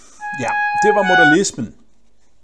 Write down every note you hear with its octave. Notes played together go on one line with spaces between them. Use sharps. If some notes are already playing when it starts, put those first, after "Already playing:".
G#5
F#5